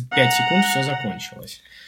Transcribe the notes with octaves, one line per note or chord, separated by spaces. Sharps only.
F#5 A#5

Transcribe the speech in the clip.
пять секунд все закончилось.